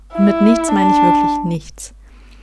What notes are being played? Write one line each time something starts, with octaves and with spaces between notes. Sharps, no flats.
E4
D4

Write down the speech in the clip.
Und mit nichts meine ich wirklich nichts.